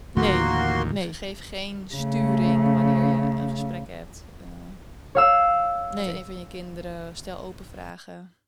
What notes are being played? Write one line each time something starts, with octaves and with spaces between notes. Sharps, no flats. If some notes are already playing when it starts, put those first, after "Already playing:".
D#2 A2 D3 F3 A#3 F#4 C6
C#3 A3
C#5 F5 E6